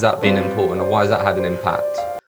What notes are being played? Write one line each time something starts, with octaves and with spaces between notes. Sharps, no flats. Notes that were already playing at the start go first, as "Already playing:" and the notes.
A4
G3 C4 F4 B4
D5
C5
D5
C5
D5
F5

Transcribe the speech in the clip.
that been important, and why has that had an impact